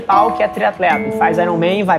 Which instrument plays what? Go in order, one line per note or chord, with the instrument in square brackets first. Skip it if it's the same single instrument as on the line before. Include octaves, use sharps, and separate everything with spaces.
[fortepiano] E4 D#5 C#6 [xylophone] F#5 C6
[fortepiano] G#2 [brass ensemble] A3 [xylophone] C7 C#7